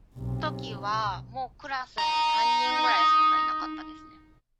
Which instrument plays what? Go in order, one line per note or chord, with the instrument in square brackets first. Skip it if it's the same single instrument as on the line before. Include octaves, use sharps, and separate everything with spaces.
[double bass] B1 C3
[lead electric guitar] D#4 A#5